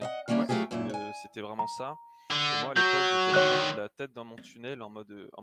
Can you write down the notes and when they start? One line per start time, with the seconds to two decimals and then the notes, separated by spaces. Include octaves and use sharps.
0.01 D#5 F5 F#5
0.28 D#3 G3 A#3 C#4 D4 E4
0.49 F#3 A3 D4 F4 G4 G#4
0.71 F#2 A#2 E4
0.90 C#5 G#5
1.59 A#5
2.31 D3
2.76 F#3 F#4 G6
3.34 D3 D#3 C#5 F#6